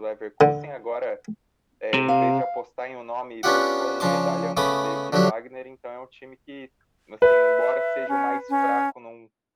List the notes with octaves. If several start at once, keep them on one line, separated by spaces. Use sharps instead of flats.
D3
C3
F5
B3 C#4 D4 F4 G4 F#5
C#3 F3 D4 C6 D6
C#3 A3 B3 B5 D6 D#6
D3 F3 F#3 D4 G4
B4 E5
C#4
C#4